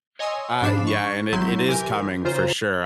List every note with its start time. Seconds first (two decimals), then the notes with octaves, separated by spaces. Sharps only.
0.19 C#5 D#5 G#5 C6 D#6 E6
0.62 G#2 F3 D4 B5 C7 E7
0.87 C#6
1.33 G#1 F#3 E4 C6 G6
1.68 E3 G4 A#4 G#5 G6
2.24 C#3 F4 C5 A#5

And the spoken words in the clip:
Uh, yeah, and it, it is coming for sure.